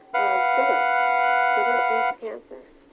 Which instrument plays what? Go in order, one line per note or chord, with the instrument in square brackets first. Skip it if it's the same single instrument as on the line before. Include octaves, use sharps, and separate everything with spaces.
[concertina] B4 F5 F#5